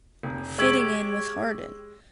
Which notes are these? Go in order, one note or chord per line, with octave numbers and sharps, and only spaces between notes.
F1
G#3 G4 C#5 E6 F#7